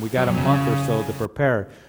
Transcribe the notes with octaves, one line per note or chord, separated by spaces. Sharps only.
F#3
F2
C#3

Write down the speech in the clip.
We got a month or so to prepare.